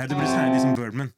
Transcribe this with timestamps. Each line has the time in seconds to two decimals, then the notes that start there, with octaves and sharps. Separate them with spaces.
0.10 F#3
0.19 C3
0.28 F3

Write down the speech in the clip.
her. Du burde signe de som Birdman.